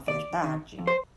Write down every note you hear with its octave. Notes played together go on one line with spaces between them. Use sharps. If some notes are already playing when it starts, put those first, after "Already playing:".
D#2 D5
D#3
F2
C5